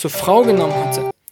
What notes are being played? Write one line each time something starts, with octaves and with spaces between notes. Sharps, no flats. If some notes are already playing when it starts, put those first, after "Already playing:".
G3
C3 G4
G#4
C3 G4